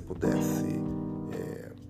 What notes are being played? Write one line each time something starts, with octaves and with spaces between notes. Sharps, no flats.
D#3 G3 B3